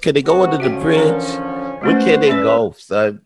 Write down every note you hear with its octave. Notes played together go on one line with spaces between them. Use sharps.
C3 B3 F#4
D3 F3 C#4 F#4 E5 G5
E3 A#4 D5
G#3 A3 B3 C#4 F#4 C5
C#4 B4 D5 E5